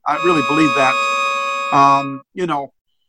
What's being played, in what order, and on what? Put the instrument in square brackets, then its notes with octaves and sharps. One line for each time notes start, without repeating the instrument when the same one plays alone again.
[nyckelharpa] C#5 D#6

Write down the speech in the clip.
I really believe that. Um, you know,